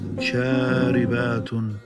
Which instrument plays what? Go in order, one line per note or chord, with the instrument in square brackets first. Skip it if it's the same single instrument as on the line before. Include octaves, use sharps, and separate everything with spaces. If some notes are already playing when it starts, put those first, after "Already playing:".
Already playing: [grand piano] F3 A#3 C#4 F#4
[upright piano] C4
C#4
[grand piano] F#2 C#3 F3 A3 [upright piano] B3
[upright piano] C#4
C4
B3
C4